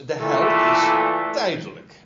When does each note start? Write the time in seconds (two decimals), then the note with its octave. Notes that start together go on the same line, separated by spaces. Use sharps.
0.20 A#2 E3 A3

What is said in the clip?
De hel is tijdelijk.